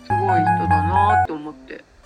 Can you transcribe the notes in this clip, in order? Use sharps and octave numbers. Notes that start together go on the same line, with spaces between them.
G#2 G#5
F#5
F3
G#5
F#2
G#5
F#2 G#5
F#5